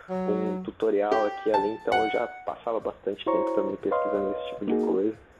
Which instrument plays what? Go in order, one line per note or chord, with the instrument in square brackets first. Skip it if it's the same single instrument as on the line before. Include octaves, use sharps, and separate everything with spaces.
[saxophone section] F#3
[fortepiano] G4
A5
F#5
[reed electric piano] E4 F#4 C5 C#5 A#5 C#6
B4 C#5 D#5 F5 C6
A#3 D#4 F#4 G#4